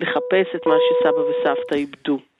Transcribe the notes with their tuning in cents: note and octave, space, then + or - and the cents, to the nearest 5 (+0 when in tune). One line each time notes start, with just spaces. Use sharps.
B4 +5
B4 -5